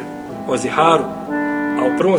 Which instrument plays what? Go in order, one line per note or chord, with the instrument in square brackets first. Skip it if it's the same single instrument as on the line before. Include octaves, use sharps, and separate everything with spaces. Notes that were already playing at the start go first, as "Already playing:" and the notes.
Already playing: [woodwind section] A#2 G3 B3 D4
E3 G#3 C4
G4
D3 G3 A#3 D4
F#4